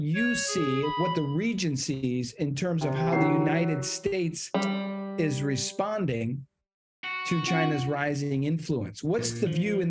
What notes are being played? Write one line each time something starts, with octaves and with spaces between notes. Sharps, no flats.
C#5
G#4
B5
C3
G4
E3 F#3 C7
G3
F#4
C#4 F4 F#5
A#2
F3
F3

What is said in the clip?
you see, what the region sees in terms of how the United States is responding to China's rising influence. What's the view in